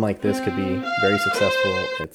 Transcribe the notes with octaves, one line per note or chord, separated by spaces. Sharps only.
C4
F5
C5